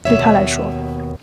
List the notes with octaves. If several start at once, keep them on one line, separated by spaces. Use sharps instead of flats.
D#2 B2 G#3 C#5 E5